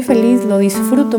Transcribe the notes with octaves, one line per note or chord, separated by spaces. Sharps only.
G3
A3